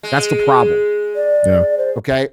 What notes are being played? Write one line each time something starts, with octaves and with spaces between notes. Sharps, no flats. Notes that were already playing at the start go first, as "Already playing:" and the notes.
G#3
D5
C5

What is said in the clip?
That's the problem. Yeah. Okay.